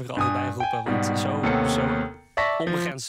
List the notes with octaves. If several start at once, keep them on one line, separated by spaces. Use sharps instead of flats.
G2 G#5 D#6
G5 G#5
G#2 B2 G3
D#2 C3 B3 C#4 A4 C#7
D5 E5 A5 C#6 A#6 B6
F3